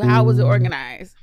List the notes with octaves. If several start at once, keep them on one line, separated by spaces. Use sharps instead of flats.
B2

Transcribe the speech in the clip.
How was it organized?